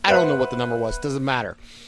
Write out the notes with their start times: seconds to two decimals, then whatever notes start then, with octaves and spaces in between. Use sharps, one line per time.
0.08 B4 C5 E5 F#5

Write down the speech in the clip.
I don't know what the number was. Doesn't matter.